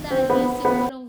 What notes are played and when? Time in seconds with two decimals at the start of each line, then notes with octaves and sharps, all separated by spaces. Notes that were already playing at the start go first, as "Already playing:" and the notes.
Already playing: F2 D3
0.11 C4
0.30 B3
0.65 B3